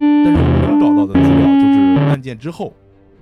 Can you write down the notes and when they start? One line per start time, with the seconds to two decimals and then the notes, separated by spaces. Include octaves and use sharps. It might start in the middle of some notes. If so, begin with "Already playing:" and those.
Already playing: D4
0.35 E2 C3
1.14 F2 D3 C#4
1.96 D3